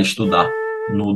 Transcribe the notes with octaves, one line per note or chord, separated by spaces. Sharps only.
A4